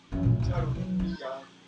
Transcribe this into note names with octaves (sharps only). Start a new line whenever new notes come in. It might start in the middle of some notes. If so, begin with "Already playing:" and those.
F#2 E3
D2 A#2
A1 D2
C3 E4
E3 F#3
E4